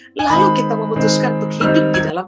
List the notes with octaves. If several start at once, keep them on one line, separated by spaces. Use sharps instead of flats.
G#5
D#3 G#3 C4 B5
D#3 G#3 C4
D#3 G3 C4 D#4 F6
G#6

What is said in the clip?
lalu kita memutuskan untuk hidup di dalam